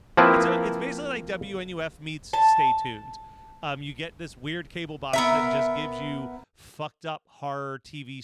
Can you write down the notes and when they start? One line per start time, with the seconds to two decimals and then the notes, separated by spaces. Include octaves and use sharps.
0.17 F3 A#3 C4 E4 B4
2.33 A5
5.13 B3 A#4 E5